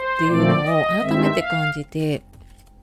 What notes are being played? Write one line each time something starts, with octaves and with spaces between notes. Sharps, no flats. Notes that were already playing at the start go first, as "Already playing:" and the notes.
Already playing: C5
A#2 F3 A3 C4 D5
D#5
G2 D#3 G#3 C4 E5
F5